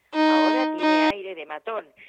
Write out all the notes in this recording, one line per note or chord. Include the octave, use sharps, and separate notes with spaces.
D#4
D#4